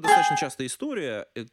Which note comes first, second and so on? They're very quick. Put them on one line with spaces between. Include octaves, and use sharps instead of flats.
A5 G#4 G5